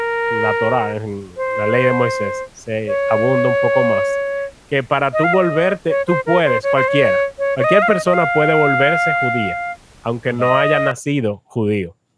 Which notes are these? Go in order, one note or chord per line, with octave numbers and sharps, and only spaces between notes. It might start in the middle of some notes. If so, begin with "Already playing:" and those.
Already playing: A#4
C5
C#5
D#5
F5
D#5
C#5
C5
A#4
C5
C#5
C5
C#5
C#5
C#5
D#5
F5
D#5
D#5
F5
D#5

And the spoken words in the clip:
en la Torá, en la ley de Moisés, se abunda un poco más, que para tú volverte, tú puedes, cualquiera, cualquier persona puede volverse judía, aunque no haya nacido judío.